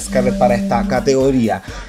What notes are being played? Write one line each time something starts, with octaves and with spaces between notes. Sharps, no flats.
G3
A3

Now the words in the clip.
Scarlett para esta categoría.